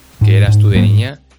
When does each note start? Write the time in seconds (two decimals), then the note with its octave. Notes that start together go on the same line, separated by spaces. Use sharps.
0.21 G#2
0.48 G#2
0.75 G#2 F#3 A#3